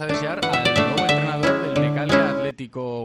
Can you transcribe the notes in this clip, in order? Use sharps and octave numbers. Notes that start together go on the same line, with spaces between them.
A3 D4
E3 F#5
E5
D5
A3 D4 E5
F#5
D3 E5
G#3 C#4 E4
D3
G#3 C#4 E4